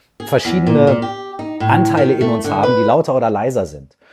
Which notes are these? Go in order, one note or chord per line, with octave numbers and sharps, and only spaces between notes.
G#4
E2
A#2
A#2
G4
D#4
A2
D#3
A3
D3
B4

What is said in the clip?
verschiedene Anteile in uns haben, die lauter oder leiser sind